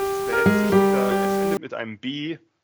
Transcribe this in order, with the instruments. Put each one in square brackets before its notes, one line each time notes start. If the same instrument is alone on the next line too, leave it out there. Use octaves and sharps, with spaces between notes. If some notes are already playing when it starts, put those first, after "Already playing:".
Already playing: [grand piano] G4
A#4
[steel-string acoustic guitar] G#3
[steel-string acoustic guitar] G3 [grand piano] G4
[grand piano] G4